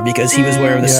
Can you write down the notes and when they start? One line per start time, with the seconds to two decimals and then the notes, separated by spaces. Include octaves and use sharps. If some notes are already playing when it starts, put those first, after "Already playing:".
Already playing: F4
0.32 C#4 F4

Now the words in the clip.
because he was wearing the yeah.